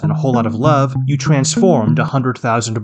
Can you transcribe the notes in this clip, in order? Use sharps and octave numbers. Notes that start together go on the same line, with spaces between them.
D#3
A#3
C3
C3
D#3
A#3
D#3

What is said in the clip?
and a whole lot of love, you transformed a 100,000